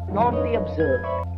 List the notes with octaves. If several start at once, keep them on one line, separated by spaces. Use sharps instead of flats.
A2 D#3 F#3 G#3 D#4 F#4
D4 D#4 A#4 B4 C#5 D#5
G#2 B4 G#6
C5 D5 E5 B5 C#6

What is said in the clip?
nor the observed.